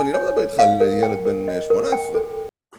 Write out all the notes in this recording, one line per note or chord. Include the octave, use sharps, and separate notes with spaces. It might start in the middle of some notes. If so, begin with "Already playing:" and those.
Already playing: G#5
C#5
A4
F5
A#4
G5
A#4
D#5
A#4
G5
A4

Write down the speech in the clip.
אני לא מדבר איתך על ילד בן 18.